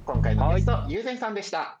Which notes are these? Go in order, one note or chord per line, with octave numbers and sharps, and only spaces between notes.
G#1